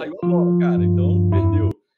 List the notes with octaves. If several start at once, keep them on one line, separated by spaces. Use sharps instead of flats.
F3 F4
F3
G2
G2
F2 E4